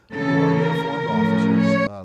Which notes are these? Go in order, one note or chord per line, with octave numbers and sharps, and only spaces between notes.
C#3 E3 A#3 C#4 A4
A#4
A2 F3 A3 C#4
C#5